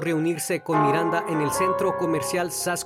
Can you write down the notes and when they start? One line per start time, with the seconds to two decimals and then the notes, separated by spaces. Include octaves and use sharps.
0.07 F#5
0.72 G#3 A3 F4 G4
1.33 D4 B4 A5
1.54 C#5 A#5 B5 C#6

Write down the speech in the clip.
reunirse con Miranda en el centro comercial